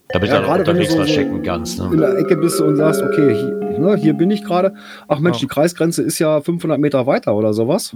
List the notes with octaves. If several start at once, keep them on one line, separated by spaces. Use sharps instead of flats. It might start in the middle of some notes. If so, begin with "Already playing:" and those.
C5
B4
D#3 A#4
B4
D#3 C5
C5
B4
A#3
A#3
F#4
G3 G4
F#4
E4
G4
G3 G#4
G4
G#4
G3
G#3
G#3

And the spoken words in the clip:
Damit ja, du dann unterwegs so, was checken kannst. Ne? In der Ecke bist du und sagst, okay, hier, ne, hier bin ich gerade. Ach Mensch, ja. die Kreisgrenze ist ja 500 Meter weiter oder sowas.